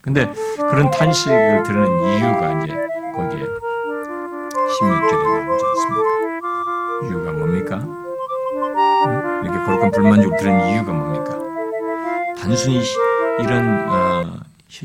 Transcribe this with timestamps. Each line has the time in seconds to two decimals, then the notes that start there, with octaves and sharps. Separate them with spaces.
0.11 D4
0.35 A4
0.57 D4
0.81 C5 G5
0.90 F5
0.98 E5
1.05 F4 F5
1.28 A4 E5
1.51 F4
1.74 C5
1.98 E4
2.21 G4 F5
2.44 E4
2.68 E4
2.74 D5
2.88 E4 E5
3.02 F5
3.15 A#4 G5
3.38 A#4
3.61 A#4 A#5
3.84 D4
4.08 F4
4.31 D4
4.55 C5 C6
4.67 D6
4.78 E4 C6
4.89 D6
5.01 A4 C6
5.12 D6
5.24 E4 C6
5.48 C5 C6
5.62 D6
5.72 E4 C6
5.90 D6
5.96 A4
6.04 C6
6.19 E4
6.42 F4 D6
6.65 F4
6.89 A#4
7.12 A#4
7.35 A4
7.58 D4
7.82 F4
8.05 C5
8.19 C6
8.28 C5 D6
8.44 C6
8.52 D4
8.60 C6
8.75 G4 A#5
8.98 D4
9.22 F4
9.45 F4
9.69 A#4 A5
9.80 F5
9.92 A#4 D5
10.03 E5
10.15 A#4 D5
10.30 E5
10.39 D4
10.46 F5
10.63 F4
10.86 D4
11.09 C5
11.32 E4
11.55 A4 E5
11.71 E5
11.79 E4
11.86 E5
12.02 F4 F5
12.26 F4
12.49 C5
12.72 C5
12.95 A#4 D6
13.19 E4
13.43 G4
13.65 E4
13.89 C5 C6